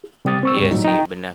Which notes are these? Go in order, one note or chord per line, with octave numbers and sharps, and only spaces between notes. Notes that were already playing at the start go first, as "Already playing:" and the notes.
C3 G3 G4 D#6 A6
C4 C#6 E6
D2 G#2 G3
A2 F#3 D#4
D#4 G5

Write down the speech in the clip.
iya sih benar.